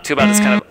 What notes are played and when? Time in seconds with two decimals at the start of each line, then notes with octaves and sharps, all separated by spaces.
0.18 G#3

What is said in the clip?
to about his kind of